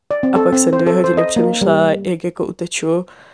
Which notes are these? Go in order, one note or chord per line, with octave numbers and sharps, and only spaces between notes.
D5
C4
A4
C4
C5
A4
C5
D#5
A#3
G3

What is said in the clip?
a pak jsem dvě hodiny přemýšlela, jak jako uteču,